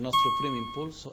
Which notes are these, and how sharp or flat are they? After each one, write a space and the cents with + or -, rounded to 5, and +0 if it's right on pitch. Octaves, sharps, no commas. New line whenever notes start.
C#6 -25